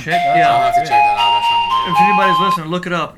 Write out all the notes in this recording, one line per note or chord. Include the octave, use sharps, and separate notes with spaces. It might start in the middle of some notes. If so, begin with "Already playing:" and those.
F5
G#5
A#5
A#5
C6
G#5
C6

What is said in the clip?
shit, that's yeah, I'll have to good. check that out. That sounds amazing. if anybody's listening, look it up.